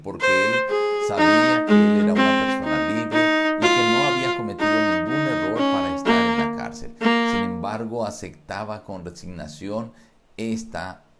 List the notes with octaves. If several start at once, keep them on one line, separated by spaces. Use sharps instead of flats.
C5
G#4
D#4
G#3
C4
D#4
D#4
F4
D#4
D#4
C#4
A#3
A#3